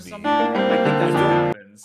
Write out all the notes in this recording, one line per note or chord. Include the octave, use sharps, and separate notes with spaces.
A2 D4
A#3
G3 C4
A#3
D3
F3
F2 D4
F3